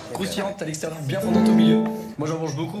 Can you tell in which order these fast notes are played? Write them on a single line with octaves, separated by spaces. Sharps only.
A3 E3 F4 G3 A4